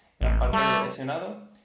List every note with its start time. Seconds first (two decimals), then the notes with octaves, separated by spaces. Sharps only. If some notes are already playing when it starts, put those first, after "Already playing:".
0.21 A1
0.53 G3 A3